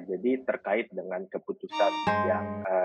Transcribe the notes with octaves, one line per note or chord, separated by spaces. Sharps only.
D#4 A#5 D6
G2 G#3 C5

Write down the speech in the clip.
Jadi terkait dengan keputusan yang